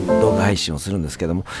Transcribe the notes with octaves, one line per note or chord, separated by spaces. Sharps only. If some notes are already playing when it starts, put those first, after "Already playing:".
Already playing: F2
A3 C5
D5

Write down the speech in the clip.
動画配信をするんですけども、